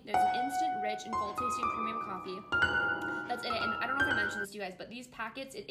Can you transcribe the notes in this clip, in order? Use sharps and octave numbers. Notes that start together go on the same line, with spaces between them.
F#5
C6
D#6
D6
F6
F#6
E6
F6
G6
F#6